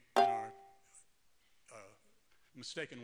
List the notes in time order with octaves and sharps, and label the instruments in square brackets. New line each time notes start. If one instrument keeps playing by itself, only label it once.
[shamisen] G4 F5